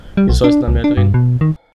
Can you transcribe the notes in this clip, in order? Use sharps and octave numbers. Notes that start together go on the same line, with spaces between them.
G3
B1
D4
C#2
D4
G2
B2
D#3